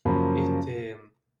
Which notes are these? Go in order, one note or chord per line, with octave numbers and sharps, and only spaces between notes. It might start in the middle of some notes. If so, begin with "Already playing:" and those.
F#2 C#3 F3 A#3 C#4 B5